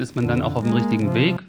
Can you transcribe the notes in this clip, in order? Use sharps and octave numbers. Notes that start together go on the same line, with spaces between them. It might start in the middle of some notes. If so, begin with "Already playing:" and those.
F2 D3
G#3 A#3
C3 F3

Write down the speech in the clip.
ist man dann auch auf dem richtigen Weg.